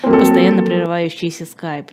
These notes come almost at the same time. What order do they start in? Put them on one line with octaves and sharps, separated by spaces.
C4 A#3 F#3 A4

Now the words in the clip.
постоянно прерывающийся скайп.